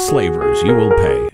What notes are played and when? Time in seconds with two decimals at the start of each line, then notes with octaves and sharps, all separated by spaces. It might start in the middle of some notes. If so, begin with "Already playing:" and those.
Already playing: F#4
0.08 G#4
0.41 G#4
0.69 A#4
0.74 G#4
0.91 A#4
1.08 G#4